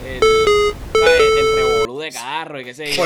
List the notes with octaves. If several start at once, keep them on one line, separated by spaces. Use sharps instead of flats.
A4
G#4
A4
B4
A4